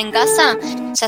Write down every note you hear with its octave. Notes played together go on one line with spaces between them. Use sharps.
A4
B3 D#4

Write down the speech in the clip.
en casa, ya